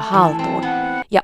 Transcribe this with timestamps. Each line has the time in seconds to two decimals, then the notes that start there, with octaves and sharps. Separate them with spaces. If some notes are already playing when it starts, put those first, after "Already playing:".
Already playing: A3 A5
0.14 E3
0.39 C4
0.63 B3 F#5